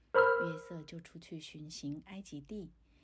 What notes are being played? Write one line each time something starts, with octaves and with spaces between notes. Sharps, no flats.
A#4 C5 B5 E6 F6